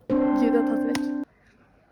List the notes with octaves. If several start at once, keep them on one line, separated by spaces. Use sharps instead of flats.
C4 D4 C5